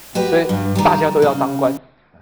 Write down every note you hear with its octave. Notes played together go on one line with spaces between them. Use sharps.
F#4 G4 B4
G2
D#3 G3
C#3